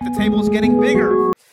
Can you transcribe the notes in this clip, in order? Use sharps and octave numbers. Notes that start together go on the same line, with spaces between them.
B3 G#5
G#3 G#4
A3
G#4
A3 G#4
B3 G#5
G#4
F#3 F#4
F#4